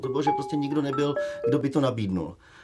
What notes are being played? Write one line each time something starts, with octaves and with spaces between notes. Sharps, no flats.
G4
G#5
E4
E6
D5
A#4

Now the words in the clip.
To bylo, že prostě nikdo nebyl, kdo by to nabídnul.